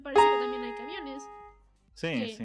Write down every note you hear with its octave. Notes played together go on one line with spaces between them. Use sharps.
G#4 A#5